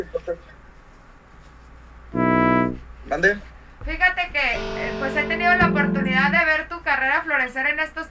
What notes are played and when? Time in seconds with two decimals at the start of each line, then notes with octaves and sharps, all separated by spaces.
2.14 B1 E4
4.53 A3 G4 E5
5.61 F3 G3